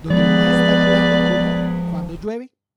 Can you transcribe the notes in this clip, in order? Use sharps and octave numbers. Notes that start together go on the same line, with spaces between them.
F3 G#3 B3 G#4 B4 D5